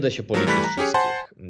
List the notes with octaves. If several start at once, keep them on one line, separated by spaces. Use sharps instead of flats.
F3 F#3 A3 A4 A#4
E3 G3 A3 B5 F#6 B6
A#5
C#4 G4 G#4 C#5
C5 F#5 G#5 A5 C6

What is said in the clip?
da się policzyć wszystkich.